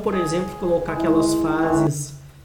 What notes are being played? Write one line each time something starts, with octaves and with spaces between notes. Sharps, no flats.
G#4
G#3 E4
D#3 E3 G#3 C#4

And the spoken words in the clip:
por exemplo, colocar aquelas fases,